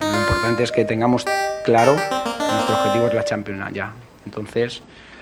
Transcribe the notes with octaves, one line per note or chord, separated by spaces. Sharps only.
D#4
F4 D5
D5
D#5
D5
G4 D#5
D#5
A#4
A4 D5
G4
C4
A#3
D4 D#5
C4 D5
A#3 C5
C4 D5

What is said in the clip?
Lo importante es que tengamos claro que nuestro objetivo es la Champions ya. Entonces,